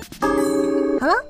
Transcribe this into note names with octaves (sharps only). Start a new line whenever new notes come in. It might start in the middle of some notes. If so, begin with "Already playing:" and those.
C#4 D#4 G4 G#4 C#5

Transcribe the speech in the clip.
好了，